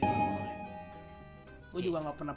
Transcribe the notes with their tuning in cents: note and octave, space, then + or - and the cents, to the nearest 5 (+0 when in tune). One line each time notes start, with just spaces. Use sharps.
D#5 +0 G#5 +0